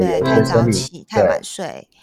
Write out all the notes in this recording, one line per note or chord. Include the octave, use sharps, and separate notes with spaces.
A2 C3 E3 C4 E4 C5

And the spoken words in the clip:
对，太早起，太晚睡，